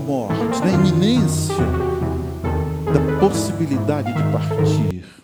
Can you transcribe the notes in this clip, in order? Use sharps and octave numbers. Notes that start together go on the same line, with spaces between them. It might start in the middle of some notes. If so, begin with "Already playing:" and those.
Already playing: A2 E3
A2 E3 A3
A#3
C4
D4
F#2 D#3 F4
F#2 D#3
G4
E2 C3 E3 F#4
F#4
G4
E2 C3 E3
E2 C3 D#3 A4
E2 C3 D#3 G#4
A4
B4
D5
G#2 E3
G#2 E3
F5
G#2 D#3 E5
A4
G#2 D#3 A#4